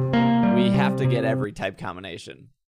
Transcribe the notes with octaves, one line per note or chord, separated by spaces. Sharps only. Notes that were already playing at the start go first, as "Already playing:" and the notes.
Already playing: C3
A#3
G3
C3
C3